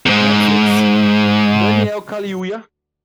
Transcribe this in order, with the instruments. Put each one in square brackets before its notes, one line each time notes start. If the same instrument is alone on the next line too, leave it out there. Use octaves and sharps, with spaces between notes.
[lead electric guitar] E2 G#2